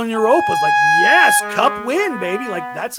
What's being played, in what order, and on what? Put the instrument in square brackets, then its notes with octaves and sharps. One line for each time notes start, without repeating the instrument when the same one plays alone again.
[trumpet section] G#5
G#3
B3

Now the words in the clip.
in Europa is like yes, cup win, baby. Like that's